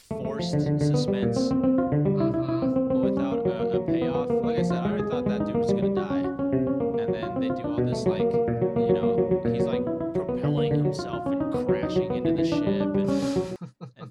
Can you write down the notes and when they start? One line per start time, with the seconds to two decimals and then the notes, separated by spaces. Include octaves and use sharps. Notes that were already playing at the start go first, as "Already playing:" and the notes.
0.11 A3
0.25 A3
0.39 F3
0.53 D3
0.66 D3
0.81 D3
0.94 B3
1.08 G3
1.23 A#2
1.36 C4
1.51 C4
1.64 C4
1.78 F4
1.92 D3
2.05 G3
2.20 E4
2.34 E4
2.48 E4
2.62 C4
2.76 C4
2.90 C4
3.03 G3
3.17 C#4
3.32 A#3
3.45 F#3
3.59 A#3
3.74 F#3
3.88 E3
4.02 B3
4.15 B3
4.30 A#3
4.44 A#3
4.58 F3
4.70 F4
4.85 G#3
4.99 G#4
5.13 B3
5.26 G#3
5.40 D#4
5.55 A#3
5.69 G3
5.82 G3
5.97 F#4
6.10 C#4
6.24 F#4
6.39 C#4
6.53 C3
6.67 C#4
6.80 A#3
6.94 A#3
7.08 F#3
7.23 F4
7.36 C4
7.50 F4
7.64 D4
7.78 B2
7.92 A3
8.06 F#3
8.20 A#3
8.34 A#3
8.48 A#2
8.62 F#3
8.76 A#3
8.89 F#3
9.03 A#3
9.18 F#3
9.31 F#3
9.45 A#2
9.60 F#3
9.73 B3
9.87 E4
10.01 E4
10.15 F#3
10.29 B3
10.44 D3
10.58 A#3
10.71 D3
10.85 F#3
10.99 F4
11.13 F4
11.26 C#4
11.40 D#4
11.54 B3
11.69 F#3
11.83 D#4
11.96 F#3
12.10 B3
12.25 E3
12.38 E3
12.52 D4
12.67 G3
12.80 D4
12.95 G3
13.08 C#4
13.23 C#4
13.36 F#3